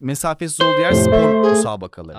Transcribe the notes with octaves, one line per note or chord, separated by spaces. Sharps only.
C5
F2 A2 C3
A3 E5
G#4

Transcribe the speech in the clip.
mesafesiz olduğu yer spor müsabakaları.